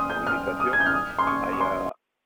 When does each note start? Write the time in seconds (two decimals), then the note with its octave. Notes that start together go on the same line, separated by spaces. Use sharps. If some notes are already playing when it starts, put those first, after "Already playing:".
Already playing: C6 D#6 F6
0.10 G6
0.27 F6
0.60 D#6
0.73 G#6
0.80 G6
0.86 F6
0.94 D#6
1.19 C6
1.27 C#6
1.53 C#6
1.61 C6